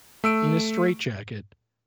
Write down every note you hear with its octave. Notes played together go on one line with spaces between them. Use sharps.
A3 E6 D7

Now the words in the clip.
in a straitjacket